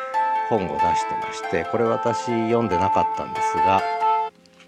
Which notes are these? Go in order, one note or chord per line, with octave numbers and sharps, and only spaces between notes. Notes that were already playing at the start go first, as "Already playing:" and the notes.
Already playing: C4
E4 A5
A3
G4
A3 A5
E4
A3
F4 G5
C4
A4
C4
F4
C4
D4
A3
A4
A3 A5
D4 A5
A3 F5
F4 A4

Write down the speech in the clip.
本を出してましてこれ私読んでなかったんですが